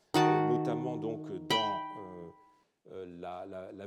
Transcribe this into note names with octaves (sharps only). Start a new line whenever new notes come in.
D#3 F#4 A5
G5 B5